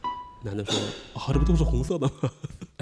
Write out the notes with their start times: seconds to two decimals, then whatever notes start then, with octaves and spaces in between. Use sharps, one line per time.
0.04 B5
1.33 A1 E3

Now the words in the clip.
男的说：“啊，这不都是红色的吗？”